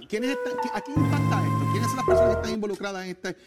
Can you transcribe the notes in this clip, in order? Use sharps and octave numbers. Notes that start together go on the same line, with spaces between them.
B4
A5
A2 D#3 C#4 C6
E1 F#4 A#4 D#5 E5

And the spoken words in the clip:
¿Quiénes están, qui- ¿A quién impacta esto? ¿Quiénes son las personas que están involucradas en, este,